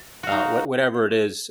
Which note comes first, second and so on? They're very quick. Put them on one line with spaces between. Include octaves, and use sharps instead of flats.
F#4 F5 D#4